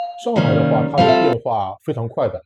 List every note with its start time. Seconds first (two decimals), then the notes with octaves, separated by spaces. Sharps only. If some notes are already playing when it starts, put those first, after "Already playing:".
Already playing: F5
0.36 C3 D#3 G3 A#3 C#4
0.98 G3 C4 F4 A4 F5
1.09 E5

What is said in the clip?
上海的话，它是变化非常快的。